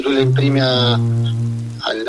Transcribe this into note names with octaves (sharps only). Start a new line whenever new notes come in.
C3
A#2